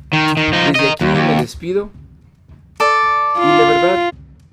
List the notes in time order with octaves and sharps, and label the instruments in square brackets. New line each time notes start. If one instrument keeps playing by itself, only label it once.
[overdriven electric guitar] D#3
D#3
F3 D#4
A#4 D#5
D#2
D#2
[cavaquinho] A4 D5
[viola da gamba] F4